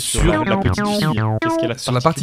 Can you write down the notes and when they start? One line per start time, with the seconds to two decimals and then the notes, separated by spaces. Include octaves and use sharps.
0.18 F#1
0.33 D#4
0.46 G3
0.65 F#2
0.78 G#3
1.02 D#3
1.17 A2
1.42 E4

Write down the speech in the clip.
sur, Sur- la, la petite fille. Qu'est-ce qu'elle a de Sur la,